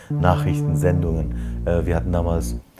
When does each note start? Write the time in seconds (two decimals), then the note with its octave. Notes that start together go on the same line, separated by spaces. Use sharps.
0.10 D3
1.06 A#1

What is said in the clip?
Nachrichtensendungen. Äh, wir hatten damals,